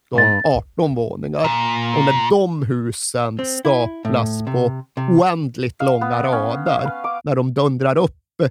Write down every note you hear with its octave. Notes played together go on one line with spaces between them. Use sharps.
A6
A#2
C4
E4
A2
C3
C3
F5
B3
C#4
F5
B4
D6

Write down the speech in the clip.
ja. 18 våningar. Och när de husen staplas på oändligt långa rader, när de dundrar upp